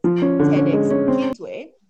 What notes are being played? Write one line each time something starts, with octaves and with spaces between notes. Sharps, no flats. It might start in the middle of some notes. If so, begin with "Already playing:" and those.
F3
C#4
D3
C#4
G#3
C#4
C4